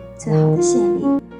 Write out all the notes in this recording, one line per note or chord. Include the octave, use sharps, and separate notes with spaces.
D#3
F4
C#4